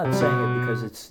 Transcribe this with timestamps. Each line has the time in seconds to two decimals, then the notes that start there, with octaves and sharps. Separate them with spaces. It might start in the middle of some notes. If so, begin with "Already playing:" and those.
0.05 C3
0.13 G3
0.21 B2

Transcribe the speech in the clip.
not saying it because it's